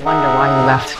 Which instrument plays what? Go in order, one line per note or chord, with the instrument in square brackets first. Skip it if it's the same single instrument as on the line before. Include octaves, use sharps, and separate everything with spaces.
[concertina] D#4 G#4 E5 F#5 A#5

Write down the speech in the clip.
Wonder why you left.